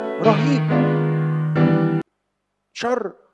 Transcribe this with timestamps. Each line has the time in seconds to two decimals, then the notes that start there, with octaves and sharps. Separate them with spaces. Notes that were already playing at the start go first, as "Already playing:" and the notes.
Already playing: A3 C#4 F#4 B4 E5
0.25 D#3
0.68 G#3 B3 D4 F4
1.55 E3 G3 B3 D4